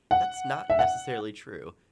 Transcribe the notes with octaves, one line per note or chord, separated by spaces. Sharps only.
F#5
E5
F#5